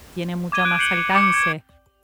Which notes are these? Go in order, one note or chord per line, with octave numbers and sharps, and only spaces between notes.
D6 G#6 D#7 G7
F#6 D7
F#6 G6 C7 C#7 F#7 G7
D6
D6 C#7
C#6 G#6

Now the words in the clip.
tiene mucho más alcance.